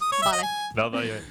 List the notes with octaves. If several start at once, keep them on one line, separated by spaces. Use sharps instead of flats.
D#6
C#5
E5
D#5
G#5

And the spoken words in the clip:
Vale. No doy.